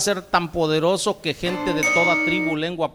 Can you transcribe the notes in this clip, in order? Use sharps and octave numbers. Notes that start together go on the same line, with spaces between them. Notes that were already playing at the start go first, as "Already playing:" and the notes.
D4 A4 C5
D#4 A#4 D5 C#7